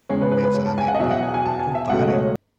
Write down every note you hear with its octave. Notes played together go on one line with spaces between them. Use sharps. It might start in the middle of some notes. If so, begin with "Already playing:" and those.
E2 C#3 G#3 C#5
B4
B4
B4
C#5
A5
G#5
F#5
D#5
E2 B2 F#3 E5
F#5
G#5
G#5
A5
G#5
E5
C#2 B2 F#3 A3 F#5
D#5
C#5